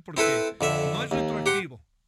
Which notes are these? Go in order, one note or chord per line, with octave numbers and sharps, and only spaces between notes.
C4 E4 A4 B4
F2 D3 E5
D#2
G4 F#5 C6